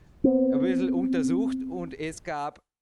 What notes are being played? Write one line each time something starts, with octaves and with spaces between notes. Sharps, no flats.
B3 C4